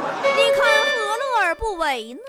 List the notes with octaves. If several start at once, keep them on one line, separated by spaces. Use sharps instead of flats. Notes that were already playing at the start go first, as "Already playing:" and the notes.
C#5
D5